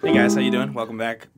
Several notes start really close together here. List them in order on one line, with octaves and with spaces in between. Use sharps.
G4 E4 G#3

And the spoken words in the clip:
Hey guys, how you doing? Welcome back.